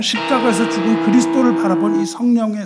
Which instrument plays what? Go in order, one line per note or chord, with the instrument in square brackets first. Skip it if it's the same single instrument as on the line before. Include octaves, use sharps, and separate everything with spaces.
[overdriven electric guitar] E3 A#4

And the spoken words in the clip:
십자가에서 죽은 그리스도를 바라본 이 성령의